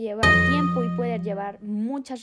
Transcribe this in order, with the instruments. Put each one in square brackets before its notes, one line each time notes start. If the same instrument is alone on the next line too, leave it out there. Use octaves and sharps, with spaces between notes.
[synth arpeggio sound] F2 [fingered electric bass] F3 [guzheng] D#5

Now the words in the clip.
llevar tiempo y puede llevar muchas